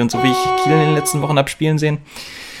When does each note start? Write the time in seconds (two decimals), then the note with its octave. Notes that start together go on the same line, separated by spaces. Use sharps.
0.13 F#4 C#6